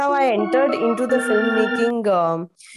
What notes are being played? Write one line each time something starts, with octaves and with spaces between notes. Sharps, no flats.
F4
E4 F#5 C#6
D#5 C#6 E6
B3 A#4 G5 F6 A6